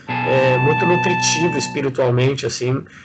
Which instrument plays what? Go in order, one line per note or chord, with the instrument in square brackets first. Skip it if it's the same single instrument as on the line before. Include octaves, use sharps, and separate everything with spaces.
[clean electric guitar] B1 B2 G#4 [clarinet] A5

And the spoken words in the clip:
é, muito nutritivo espiritualmente, assim.